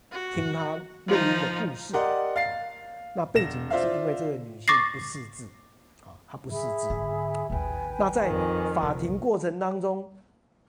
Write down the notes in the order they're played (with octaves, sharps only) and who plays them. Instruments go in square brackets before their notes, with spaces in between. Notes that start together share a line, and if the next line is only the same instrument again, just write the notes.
[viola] F#4
F3 D#4
[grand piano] G4 A#4 D5 D#5 F#5 C6
F5 A6 C7
E1 A#6 E7
F4 C5 D5 E5 F5
[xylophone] C#6 D6 A6 A#6 C7
[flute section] G#4 E5 B5
[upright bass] G#2 D3
[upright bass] A1 D#2 [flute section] B4 G5 G#5
[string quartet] F2 D#3
[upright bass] C2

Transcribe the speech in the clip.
听他录音的故事啊。那背景是因为这个女性不识字啊，她不识字。那在法庭过程当中，